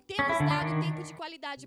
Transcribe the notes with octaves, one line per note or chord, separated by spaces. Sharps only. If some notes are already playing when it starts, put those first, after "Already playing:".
C#4
E4
D3
D4
D#3